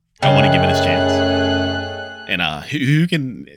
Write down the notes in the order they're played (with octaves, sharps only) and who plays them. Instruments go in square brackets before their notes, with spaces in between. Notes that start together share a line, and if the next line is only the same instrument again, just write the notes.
[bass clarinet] F#2 [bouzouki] C#3 [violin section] A3 G#4 F#6 [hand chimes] C#5 D#5 G5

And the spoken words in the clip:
I want to give it a chance. And uh, who, who can?